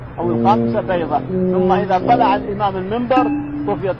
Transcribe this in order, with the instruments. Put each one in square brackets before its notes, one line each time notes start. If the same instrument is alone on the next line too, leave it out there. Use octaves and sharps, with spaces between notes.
[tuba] A#2
F1
F#3
C2
[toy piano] D4